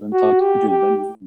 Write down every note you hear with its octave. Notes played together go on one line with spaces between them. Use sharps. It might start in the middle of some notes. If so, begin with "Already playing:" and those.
F#4
G4
G4